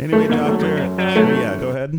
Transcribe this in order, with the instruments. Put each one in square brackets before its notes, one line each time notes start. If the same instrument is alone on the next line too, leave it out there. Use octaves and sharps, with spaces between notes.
[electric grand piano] F#2 [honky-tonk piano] A3
[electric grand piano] D#3 [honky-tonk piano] A#3
[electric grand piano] F#3 [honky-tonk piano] A3
[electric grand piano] F#2
F#2
F#3
[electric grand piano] D#3 [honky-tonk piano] A3
[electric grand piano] F#2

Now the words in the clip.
Anyway, doctor. uh, uh, yeah, go ahead.